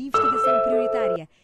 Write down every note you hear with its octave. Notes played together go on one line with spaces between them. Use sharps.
A4 E6
C5 E5
A4
C5